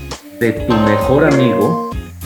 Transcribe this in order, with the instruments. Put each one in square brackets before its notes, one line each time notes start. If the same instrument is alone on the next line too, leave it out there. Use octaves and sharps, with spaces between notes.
[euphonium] D4
[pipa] C4 D#4 [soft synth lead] C#5 [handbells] A5
[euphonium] A#3 [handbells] F4 C#5 C7 [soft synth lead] C6